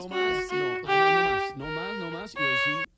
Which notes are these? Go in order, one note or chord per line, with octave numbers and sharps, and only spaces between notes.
F#4
F#4
G4
A#4
C#5